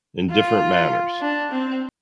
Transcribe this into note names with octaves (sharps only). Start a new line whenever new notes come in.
F4
D4
C4